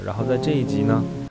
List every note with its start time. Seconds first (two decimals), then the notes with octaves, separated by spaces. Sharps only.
0.18 C3 E3
0.41 G#3 C#4
0.64 G#2 C#3
0.88 F3 G#3 C#4 F4
1.13 B2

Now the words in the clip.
然后在这一集呢，